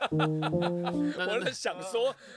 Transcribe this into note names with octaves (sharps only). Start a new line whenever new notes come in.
D#3
F3
D4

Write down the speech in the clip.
我在想说，